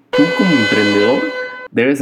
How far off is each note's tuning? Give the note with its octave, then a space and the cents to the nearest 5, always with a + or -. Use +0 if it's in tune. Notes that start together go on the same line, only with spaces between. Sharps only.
B4 +35